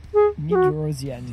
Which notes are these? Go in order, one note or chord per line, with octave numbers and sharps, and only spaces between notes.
G#4
G#4
F#4